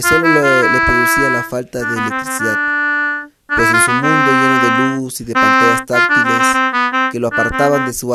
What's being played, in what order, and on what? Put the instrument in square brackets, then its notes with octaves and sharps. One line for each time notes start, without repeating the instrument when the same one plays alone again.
[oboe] F4
E4
F4
E4
D4
B3
C4
C4
D4
D4
E4
F4
B3
C4
C4
F4
D4
C4
C4
C4
B3
C4
D4
C4
C4